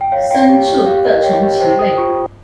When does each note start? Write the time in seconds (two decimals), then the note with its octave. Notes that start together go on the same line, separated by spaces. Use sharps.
0.01 G5
0.12 C#5 F5
0.30 C#5 G5
0.49 G4
0.68 G4
0.86 G4 F5
1.05 A#4 D#5
1.23 C#5 G5
1.43 G4
1.60 C5 G5
1.79 C5 D#6
1.98 F4 C#6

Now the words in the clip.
牲畜各从其类，